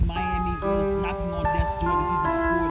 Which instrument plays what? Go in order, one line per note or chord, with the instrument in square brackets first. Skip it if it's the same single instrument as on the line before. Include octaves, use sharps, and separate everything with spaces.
[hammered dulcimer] G#4
G3
A5
F4
E4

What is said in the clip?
Miami was knocking on death's door the season before.